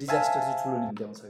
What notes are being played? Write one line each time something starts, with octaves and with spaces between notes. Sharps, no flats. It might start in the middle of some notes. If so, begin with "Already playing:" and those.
C5 E5 F5 G#5 A5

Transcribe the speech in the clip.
डिजास्टर चाहिँ ठुलो निम्त्याउँछ